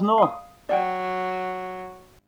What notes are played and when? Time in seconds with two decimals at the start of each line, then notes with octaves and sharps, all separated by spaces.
0.18 F5 D#6
0.69 F#3 D5 F#5 G5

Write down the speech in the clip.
nå?